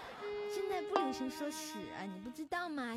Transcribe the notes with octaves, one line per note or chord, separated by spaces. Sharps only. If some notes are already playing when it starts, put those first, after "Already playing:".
G#4
D#4 G4